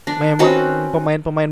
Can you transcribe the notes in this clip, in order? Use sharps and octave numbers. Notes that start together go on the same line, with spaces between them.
D4
C4 C#4 F#4 B4